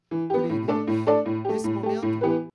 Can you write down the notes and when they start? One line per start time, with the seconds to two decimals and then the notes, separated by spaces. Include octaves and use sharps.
0.11 E3
0.30 B3 G4
0.50 A2
0.68 A3 D4 A4 D5
0.87 A2
1.07 A3 D4 A4 D5
1.26 A2
1.45 A3 G4
1.64 A2
1.83 A3 G4
2.03 A2
2.21 E3 B3 G4 B4